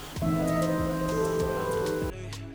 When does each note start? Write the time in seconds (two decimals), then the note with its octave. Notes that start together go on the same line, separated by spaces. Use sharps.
0.22 E3 A3 C4 D#4 E5
0.42 D#5
0.62 C5
0.81 C5
1.01 C5
1.12 A4
1.22 G4
1.32 A4
1.42 C5
1.56 B4
1.69 A4
1.82 C3 E3 A3 D#4 G4